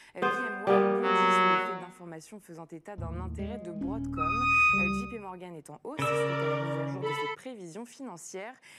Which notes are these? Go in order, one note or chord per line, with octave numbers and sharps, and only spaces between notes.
B3 C5
G3 A#3 B3
F#3
D#2 A2
G#3
D#1 C#4
D#6
C#2 G3
C#3 A#4 D5 E6
A4 B5